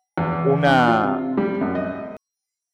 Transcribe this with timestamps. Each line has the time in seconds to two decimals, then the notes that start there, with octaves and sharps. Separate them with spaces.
0.18 E2
0.67 D4
0.88 F4
1.04 C3
1.37 G3
1.61 F#2
1.75 D#5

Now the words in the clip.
una,